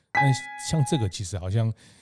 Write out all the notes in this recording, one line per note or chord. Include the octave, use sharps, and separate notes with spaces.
G#5 B6